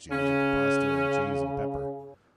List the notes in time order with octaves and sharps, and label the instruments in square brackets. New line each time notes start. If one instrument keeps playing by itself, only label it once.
[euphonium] C#3 [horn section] C#4